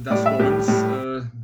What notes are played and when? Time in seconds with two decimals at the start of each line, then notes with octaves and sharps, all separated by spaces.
0.10 A2 G3 D5
0.26 E5
0.39 A2 G3 G4
0.68 A2 G3